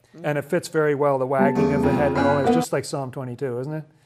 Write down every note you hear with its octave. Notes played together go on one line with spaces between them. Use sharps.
G3 B3 A5
E2 C#3 A3
F2
G1 C#4 F5 G5 G#5 B5 F6 F#6
A#3 B3